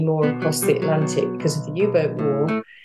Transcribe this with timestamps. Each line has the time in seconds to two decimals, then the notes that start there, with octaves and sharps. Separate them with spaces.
0.23 B2 B3
0.42 F#3
0.62 B1 G3
0.82 F#3
1.01 B2
1.40 B1
1.80 B1
2.19 A2
2.48 A3